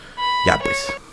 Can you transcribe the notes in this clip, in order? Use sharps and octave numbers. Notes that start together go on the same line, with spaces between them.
B5
C#5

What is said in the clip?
Ya pues,